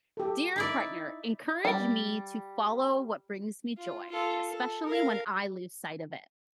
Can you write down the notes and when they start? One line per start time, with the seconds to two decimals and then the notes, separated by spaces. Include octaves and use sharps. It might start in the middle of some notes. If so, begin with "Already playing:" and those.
0.17 G4 A4
0.56 D#4 E4 D5
1.65 G3
3.77 F4
4.10 F4 A4
4.48 A4
4.86 A#4 F5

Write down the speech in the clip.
dear partner, encourage me to follow what brings me joy, especially when I lose sight of it.